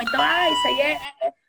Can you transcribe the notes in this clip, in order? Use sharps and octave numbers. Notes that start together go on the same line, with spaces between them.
F6
B5
A#5
B5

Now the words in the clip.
Então, ah, isso aí é, é